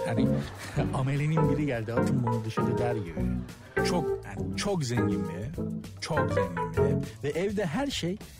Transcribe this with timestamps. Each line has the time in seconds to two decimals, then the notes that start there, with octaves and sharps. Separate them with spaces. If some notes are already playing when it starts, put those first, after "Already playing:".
Already playing: A#4 C5
0.17 C#2 C#3 F#3 A3
0.77 G#1 G2 D#3 F#3
1.37 G#1 G2 D#3 F#3 A4 B4
1.97 G2 D#3 F#3 A3 A#4 C5
2.27 A4 B4
2.57 G2 D#3 F#3 A3 G#4 A#4
3.17 B1 B2 F#3
3.77 B1 B2 F#3 G4 A4
4.37 F#2 D#3 G3
4.97 F#2 D#3 G3 G#4 A#4
5.57 G2 E3 A3
6.17 G2 E3 A3 A#4 C5
6.31 D5
6.37 B4 C#5
6.57 A4 B4
6.77 F#2 C#3 F#3 A3 G#4 A#4